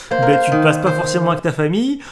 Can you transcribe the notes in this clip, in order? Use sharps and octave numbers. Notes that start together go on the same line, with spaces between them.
A#3 C5
A#4
C5
D#3
C5